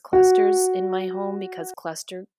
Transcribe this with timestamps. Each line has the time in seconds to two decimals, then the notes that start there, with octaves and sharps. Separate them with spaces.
0.13 F#4